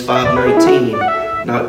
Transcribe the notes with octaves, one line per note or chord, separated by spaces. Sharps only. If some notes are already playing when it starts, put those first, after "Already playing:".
E5
D5
B4
G#4
E4
F#4
D5
F#5
E5